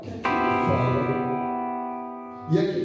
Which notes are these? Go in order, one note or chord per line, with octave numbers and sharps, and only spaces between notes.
B3 E4 G4 C5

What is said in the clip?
que aqui não fala. E aqui